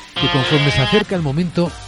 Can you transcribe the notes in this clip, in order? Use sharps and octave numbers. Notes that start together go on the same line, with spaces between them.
F3
A#3
G#3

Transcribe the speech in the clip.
que conforme se acerca el momento